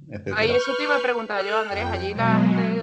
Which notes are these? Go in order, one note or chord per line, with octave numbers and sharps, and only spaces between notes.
B4 C#6 F6 G6
A4 F6 F#6
F2 G5
B2 F#3 G#3